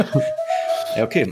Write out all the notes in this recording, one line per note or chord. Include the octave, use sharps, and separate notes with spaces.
D#5
E5
F#5
E5
E5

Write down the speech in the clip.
ja, okay.